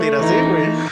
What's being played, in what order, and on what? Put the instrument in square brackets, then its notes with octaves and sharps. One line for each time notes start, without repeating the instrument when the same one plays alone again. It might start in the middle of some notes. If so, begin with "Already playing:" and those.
Already playing: [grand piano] A3
[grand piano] E3 [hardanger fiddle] D#4